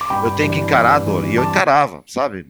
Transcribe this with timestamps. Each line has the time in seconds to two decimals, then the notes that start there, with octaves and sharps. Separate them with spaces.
0.01 D6
0.10 G2 G5 B5
0.42 E3 G3 D4
0.74 G2
1.06 E3 G3 D4
1.38 A5 D6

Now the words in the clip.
eu tenho que encarar a dor. E eu encarava, sabe?